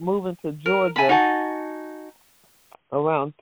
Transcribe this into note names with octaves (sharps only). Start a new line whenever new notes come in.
A#4
E5 G#5 A5 B5
D#4 F#4 G#5 A5